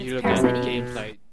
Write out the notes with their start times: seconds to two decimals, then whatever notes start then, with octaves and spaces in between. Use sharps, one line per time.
0.24 G2
0.31 F#2
0.37 C3
0.44 B2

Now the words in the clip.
you it's look Parasite at games like